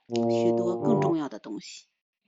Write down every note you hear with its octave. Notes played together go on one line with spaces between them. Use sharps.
A#2
G2 D3